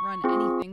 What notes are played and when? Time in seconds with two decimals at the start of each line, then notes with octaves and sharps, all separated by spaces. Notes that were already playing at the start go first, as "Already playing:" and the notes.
Already playing: C#6
0.24 C4 F4 G#4